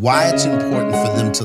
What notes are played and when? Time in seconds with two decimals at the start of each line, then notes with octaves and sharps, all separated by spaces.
0.12 C#3 D#5
0.21 E5
0.32 C#3 D#5
0.53 C#4
0.73 G#3
0.93 G#3 F#5
1.14 C#4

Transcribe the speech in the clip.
why it's important for them to